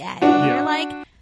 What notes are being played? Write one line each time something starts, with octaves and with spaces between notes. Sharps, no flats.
D4 F#4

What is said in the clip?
end and Yeah. you're like